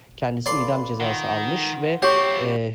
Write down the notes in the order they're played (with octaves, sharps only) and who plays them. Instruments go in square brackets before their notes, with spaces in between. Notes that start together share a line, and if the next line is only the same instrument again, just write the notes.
[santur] F4 A4 B4 [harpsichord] D5 C6 D6
[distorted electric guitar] D#3 [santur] F4 F#5
[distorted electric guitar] C4 E4 [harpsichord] G4 [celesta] C#5 C#6